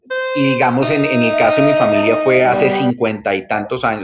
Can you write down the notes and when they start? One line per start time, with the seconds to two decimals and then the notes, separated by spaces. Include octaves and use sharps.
0.11 C5
0.83 D#4 E5
1.19 D#5
2.45 G3 B3